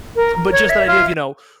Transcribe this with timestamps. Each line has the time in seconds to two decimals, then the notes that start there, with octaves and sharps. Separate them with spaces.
0.15 A#4
0.51 C#5
0.69 E5
0.87 F4